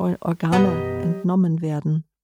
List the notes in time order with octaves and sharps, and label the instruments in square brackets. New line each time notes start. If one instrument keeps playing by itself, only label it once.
[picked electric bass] F#2 B2 E3 [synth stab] B3 [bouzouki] G4 D#5 A#5
[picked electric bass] F#3